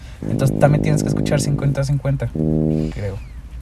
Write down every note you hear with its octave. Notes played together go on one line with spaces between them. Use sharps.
G#1
D#2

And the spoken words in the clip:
Entonces también tienes que escuchar 50-50, creo.